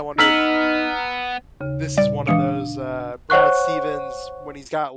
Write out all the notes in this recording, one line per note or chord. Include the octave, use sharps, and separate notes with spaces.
B3 D#4 A#5 E6 F6 B6 F#7
D#2 C#3
A#2 G3 D5
E3 G#3 D4 F5 D#6 C#7
C5 C#5 F#5 C#6 F#6